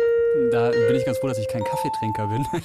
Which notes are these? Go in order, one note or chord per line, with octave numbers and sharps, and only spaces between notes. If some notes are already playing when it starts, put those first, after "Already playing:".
Already playing: A#4
A#4
C5
A#5
A5